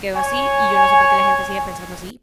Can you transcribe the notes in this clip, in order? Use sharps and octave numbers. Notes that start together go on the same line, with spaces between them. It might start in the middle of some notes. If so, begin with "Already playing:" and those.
C#5 G#5